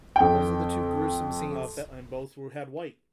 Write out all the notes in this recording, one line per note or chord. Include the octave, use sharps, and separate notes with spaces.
F2 G5